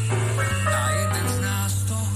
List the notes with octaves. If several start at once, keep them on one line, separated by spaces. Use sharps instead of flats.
A1 C3 F#4
C#5 E6 G6 G#6 A#6 C#7
D5 D#5 D#6 A6 A#6
D#2
B3